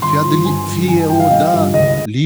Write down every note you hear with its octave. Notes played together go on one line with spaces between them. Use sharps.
G1 C6
G2 F3
G1 G#5
G2 F3
G1 G#5
G#5
G2 F3 G5
F5
G1 D#5
G2 F3
C#2 D#5